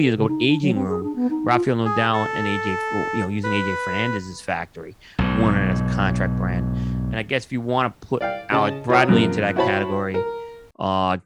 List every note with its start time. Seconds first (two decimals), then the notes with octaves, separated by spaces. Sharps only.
0.02 A4
0.16 C#3
0.28 D#4
0.47 D4
0.62 F#3
0.74 C4
0.88 G#4
1.03 D4
1.15 B3
1.30 D#4
1.51 F4
1.85 G#4
2.13 A4
3.44 B4
5.19 B1 G#2
8.21 D5 F5 G5
8.52 C#3 D#5 A5
8.89 F4 F#4 B4 C#5 A#5 D#6
9.09 F#2 C3 F3 A#3 A#4
9.56 E4 F#4 C5 C#5 A5 B5
10.14 A#4